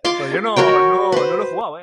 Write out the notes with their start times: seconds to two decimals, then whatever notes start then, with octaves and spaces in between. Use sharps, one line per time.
0.05 F4 F5 C6 D6
0.56 F#4 A#4 C#5 G5
1.12 B4 C5